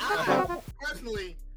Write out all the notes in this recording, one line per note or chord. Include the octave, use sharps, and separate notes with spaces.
G#4
D3 G3 C4 F#4
F#4
F4